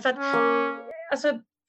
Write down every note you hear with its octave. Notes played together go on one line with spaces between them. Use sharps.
C#4
A#3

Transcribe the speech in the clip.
för att, alltså,